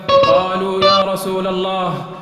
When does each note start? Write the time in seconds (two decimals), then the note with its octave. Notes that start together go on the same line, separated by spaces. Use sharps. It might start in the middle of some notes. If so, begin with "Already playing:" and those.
0.09 C#5
0.23 C#5
0.82 D5